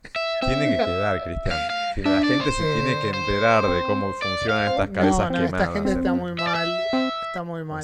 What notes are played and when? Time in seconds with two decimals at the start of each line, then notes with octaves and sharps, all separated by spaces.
0.16 E5
0.42 C4 E5
1.51 F5
1.70 F5
2.05 D4 E5
2.24 D5
2.41 C5
3.14 C5
3.68 C4
4.22 D5
4.49 F5
4.67 C4
4.77 D4
5.03 D4
5.30 C4
5.85 C4
6.39 E5
6.47 D5
6.55 E5
6.93 C4